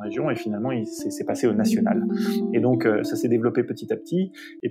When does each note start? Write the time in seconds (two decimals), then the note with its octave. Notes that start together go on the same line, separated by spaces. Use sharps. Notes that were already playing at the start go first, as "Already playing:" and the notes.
0.05 E4
0.14 F4
0.24 E4
0.36 F4
0.68 E4
0.99 D4
1.31 C#4
1.46 A#3
1.58 G3
1.63 A3
1.72 A#3
1.78 A3
1.94 F4
2.09 G4
2.25 G4
2.41 F4
2.57 D4
2.73 E4
2.88 D4
3.04 E4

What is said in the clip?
région, et finalement, c'est passé au national. Et donc, euh, ça s'est développé petit à petit. Et